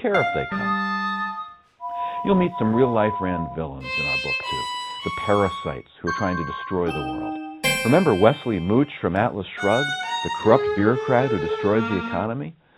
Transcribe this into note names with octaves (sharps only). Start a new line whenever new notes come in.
F5
G3 A5 D#6
F5 B5
C5
B5
C#6
C6 C#6 G6
D#4 G5 E7
C5 G5
F#5
A#5
G#4
A4
A#3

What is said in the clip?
care if they come. You'll meet some real life Rand villains in our book, too the parasites who are trying to destroy the world. Remember Wesley Mooch from Atlas Shrugged, the corrupt bureaucrat who destroyed the economy?